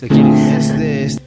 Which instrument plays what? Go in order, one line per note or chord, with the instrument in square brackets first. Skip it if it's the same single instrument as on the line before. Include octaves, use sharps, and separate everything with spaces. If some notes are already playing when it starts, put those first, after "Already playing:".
[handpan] A#2 D3 A3 C4 F4 G#4